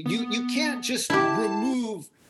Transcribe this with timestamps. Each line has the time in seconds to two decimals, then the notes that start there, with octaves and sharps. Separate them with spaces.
0.06 B3
1.10 E4 G4 A5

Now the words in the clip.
You you can't just remove